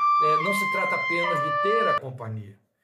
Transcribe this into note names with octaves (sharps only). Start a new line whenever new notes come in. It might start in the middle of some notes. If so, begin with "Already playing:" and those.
Already playing: D6
C6
D5